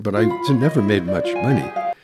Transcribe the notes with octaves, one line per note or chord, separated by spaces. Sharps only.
F4
B5
C#5
D#5
E4
C5
D5
F4
G#5
G4
G#4
F5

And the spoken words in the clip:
but I never made much money.